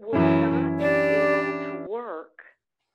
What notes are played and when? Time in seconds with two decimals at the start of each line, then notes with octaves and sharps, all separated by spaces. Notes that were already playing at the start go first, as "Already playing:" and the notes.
0.13 F#2 E3 C#4 E4
0.80 D4 G4 D5